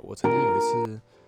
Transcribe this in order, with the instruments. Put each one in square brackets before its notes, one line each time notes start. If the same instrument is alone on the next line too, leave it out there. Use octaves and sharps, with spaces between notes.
[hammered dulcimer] A#4